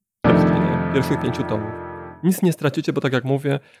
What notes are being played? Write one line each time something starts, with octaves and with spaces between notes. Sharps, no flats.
F2 C3 D#3 F3 A3 D4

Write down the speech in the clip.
do przeczytania pierwszych pięciu tomów. Nic nie stracicie, bo tak jak mówię,